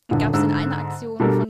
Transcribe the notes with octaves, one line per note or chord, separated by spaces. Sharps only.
D#1 D3
G#2 D3 E6
B2 G3 D4 A4 A#4